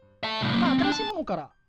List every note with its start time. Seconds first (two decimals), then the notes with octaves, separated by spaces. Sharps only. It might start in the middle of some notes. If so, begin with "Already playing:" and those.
0.23 E5 A5
0.41 C2 A2
0.54 F#3 A#3
0.65 C4
0.79 C4 D4
0.92 A5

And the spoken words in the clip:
まあ、新しいものから